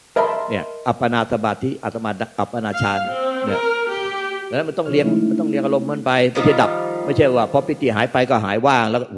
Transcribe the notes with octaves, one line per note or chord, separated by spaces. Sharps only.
A#4 D#5 E5 A5 B5 C6
F5
C4
A#4
G4
C3 D#3 F3 G#4 C#5 F6
G#3 A3 C#4 D#4 E4
D#3 F3 G3 F4